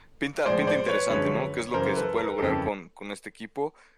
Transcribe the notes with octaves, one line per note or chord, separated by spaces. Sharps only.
A2 F3 G#3 C5 D5
C5 D5
B4 C#5
F#2 D3 F3 G#3 B4 C#5
F#2 C#3 E3 A#4 C5
A4 B4
A#4
F2 C#3 E3 G3 A4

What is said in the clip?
Pinta, pinta interesante, ¿no? ¿Qué es lo que se puede lograr con, con este equipo